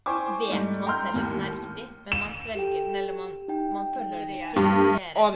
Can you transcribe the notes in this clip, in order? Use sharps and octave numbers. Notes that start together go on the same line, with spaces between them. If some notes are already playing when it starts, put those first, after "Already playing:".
E4 C5 G5 G#5 C#6 D6
G#2 G3 A3 D#4
G5 A#5 C6 F6 G6
D#2 A2
E7
G4 A4 G5
G4
D#4 G5
G2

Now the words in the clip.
vet man selv at den er riktig, men man svelger den, eller man, man følger den Ignorerer ikke. Ignorerer Og den.